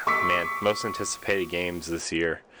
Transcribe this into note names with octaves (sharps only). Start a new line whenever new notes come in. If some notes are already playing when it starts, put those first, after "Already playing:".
C#6 D6 E6 B6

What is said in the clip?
man, most anticipated games this year.